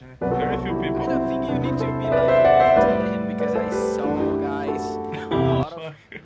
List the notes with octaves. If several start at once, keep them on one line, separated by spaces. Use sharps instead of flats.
C2 B2 F#3 B4 D5
F#4 A4
F#4 A4
F#4 A4
E4 G4
E4
F#4
C4 E4
E2 C3 F#3 B3 D4
C4 E4
A4 C5
E5
B4 D5
C5 E5
D5 F#5
C5 E5
A2 G3 B4 D5
B4 D5
A4 C5
G4 B4
F#2 E3 A3 D4 F#4
E4 G4
F#4 A4
E2 C3 E3 E4 G4